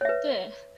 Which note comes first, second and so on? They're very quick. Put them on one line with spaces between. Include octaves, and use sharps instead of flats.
C#5 E5 B4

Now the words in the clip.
对，